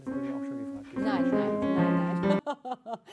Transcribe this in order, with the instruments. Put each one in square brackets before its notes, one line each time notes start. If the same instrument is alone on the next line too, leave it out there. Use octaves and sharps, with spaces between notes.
[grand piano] C4
C#4
C4
C#4
C4
G#3
G#3
C#4
F3
G3